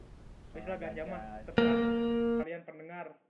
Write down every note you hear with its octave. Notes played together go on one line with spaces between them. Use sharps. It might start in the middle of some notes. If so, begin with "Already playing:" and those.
A#3